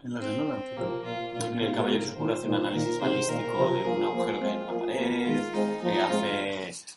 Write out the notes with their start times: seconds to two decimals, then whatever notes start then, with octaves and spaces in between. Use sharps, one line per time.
0.20 C4
0.48 C4
0.77 C3 F3 A#3
1.04 A#2 F4
1.32 A#2 F4
1.60 G#2 C3 F4
1.88 G#2 C3 A#4
2.16 A#2 D#3 C5
2.45 A#2 D#3
2.73 A#2 D#3 A#4
3.00 G#2 C3 C5
3.28 A#2 D#3 A#4
3.56 C3 F3
3.84 F3 A#3 G#4
4.12 F3 A#3
4.41 G#3 C4 F4
4.69 F3 A#3 G#4
4.97 F3 A#3 A#4
5.25 D#3 G#3 F4
5.53 G#3 C4 D#4
5.81 F3 A#3 D#4
6.09 G#3 C4 F4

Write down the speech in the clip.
en las de Nolan, fíjate. Yo- En el Caballero Oscuro hace un análisis balístico de un agujero que hay en una pared, eh, hace